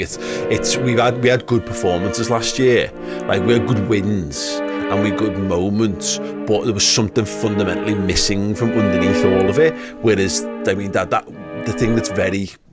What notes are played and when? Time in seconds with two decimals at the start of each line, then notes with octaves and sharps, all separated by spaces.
0.10 D#3 F#3 A#3 F4 B4
1.51 A#3 F4 A#4 D5
2.91 F3 A#3 D4 F#4
4.32 G#3 D4 G#4 B4 D5
5.72 D3 G#3 D4
7.12 D#3 G#3 D#4 G#4
8.53 B3 D4 G#4 B4 D5
9.93 A#3 D4 G#4
11.34 B3 D#4 G#4 D5